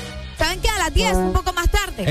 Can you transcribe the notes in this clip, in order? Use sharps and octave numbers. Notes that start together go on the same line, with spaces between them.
F#3